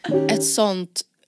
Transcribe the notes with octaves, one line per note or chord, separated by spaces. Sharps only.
D#3 C#4 G4